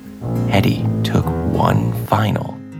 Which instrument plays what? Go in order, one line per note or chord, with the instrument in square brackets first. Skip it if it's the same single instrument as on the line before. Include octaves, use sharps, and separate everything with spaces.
[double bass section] A#1
A1
E2
A#1